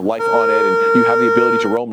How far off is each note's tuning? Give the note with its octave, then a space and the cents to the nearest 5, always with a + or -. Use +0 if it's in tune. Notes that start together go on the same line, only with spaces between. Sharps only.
A#4 -25